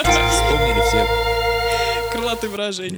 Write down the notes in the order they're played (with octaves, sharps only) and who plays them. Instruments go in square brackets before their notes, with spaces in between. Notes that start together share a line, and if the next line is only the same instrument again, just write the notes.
[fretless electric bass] A1 [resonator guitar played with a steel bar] G#2 F4 G5 [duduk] A#4 [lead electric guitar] F5